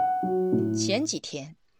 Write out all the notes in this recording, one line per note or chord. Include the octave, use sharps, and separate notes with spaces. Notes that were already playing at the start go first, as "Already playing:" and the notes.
Already playing: F#5
F#3
A2